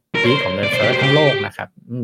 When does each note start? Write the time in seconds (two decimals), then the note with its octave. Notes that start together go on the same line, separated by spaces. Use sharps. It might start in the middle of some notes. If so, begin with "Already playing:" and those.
0.15 A#4
0.24 C5
0.63 D5
0.73 C5
0.83 G4
0.93 C5
1.02 G4